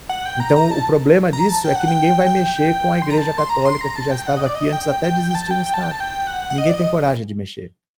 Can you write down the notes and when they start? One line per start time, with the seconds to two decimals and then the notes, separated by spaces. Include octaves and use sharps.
0.09 F#5
0.25 G5
0.40 A#5
0.56 A#5
0.71 A5
1.33 A#5
1.49 A5
1.65 G5
1.75 F#5
1.88 G5
2.26 G5
3.02 C6
3.10 A#5
3.18 A5
3.38 C6
3.49 A#5
3.65 C6
3.81 A#5
3.96 A5
4.11 G5
4.27 F#5
4.36 D#5
4.46 D5
4.55 D#5
4.72 G5
5.04 G5
5.31 G5
5.35 A5
5.51 G5
5.66 G5
5.74 A5
5.83 G5
5.91 A5
6.00 G5
6.27 F#5
6.50 F#5
6.58 D#5
6.69 D5
6.74 D#5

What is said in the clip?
Então, o problema disso é que ninguém vai mexer com a igreja católica que já estava aqui antes até de existir um Estado. Ninguém tem coragem de mexer.